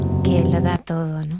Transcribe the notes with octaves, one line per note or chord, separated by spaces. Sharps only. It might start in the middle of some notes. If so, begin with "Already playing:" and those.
Already playing: F#1 E2 C3 F#3
C3 F#3